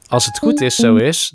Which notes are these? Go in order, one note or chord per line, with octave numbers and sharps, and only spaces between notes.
G#5
D4
G#5
A#3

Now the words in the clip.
als het goed is, zo is